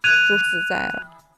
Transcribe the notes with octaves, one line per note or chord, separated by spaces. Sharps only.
F#6 G#6 D#7 F7